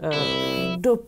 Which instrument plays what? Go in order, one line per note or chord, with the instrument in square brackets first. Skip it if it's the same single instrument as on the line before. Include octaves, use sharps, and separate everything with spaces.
[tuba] C2 [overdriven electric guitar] E4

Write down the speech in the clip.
uh, do,